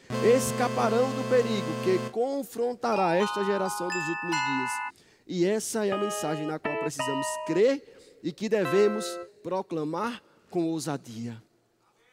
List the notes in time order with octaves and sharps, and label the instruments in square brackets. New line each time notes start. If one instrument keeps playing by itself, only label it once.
[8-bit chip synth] B2 A3 C5
[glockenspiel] G#5 A#5
C6 D#6 F#6
G#5
A6 E7
A5 B5 F#6 C7 E7
[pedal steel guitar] G#4 D#5
E4 A4 A5
D#5 A#5 B5
[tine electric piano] F4 C5 E6 B6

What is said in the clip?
escaparão do perigo que confrontará esta geração dos últimos dias. E essa é a mensagem na qual precisamos crer e que devemos proclamar com ousadia.